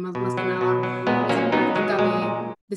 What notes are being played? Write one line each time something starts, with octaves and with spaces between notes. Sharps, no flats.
B2
F#3
B2
F#3
A#2 G#3 B3
F#3 A#3 C#4
F#3 B3 D#4
F#3 G#3
A#2 G#3
A#2